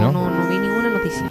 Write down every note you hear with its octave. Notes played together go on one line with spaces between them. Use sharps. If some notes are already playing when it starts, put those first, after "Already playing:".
D#3 G#3 C4 E4 A#4
C3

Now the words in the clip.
no, no, no vi ninguna noticia.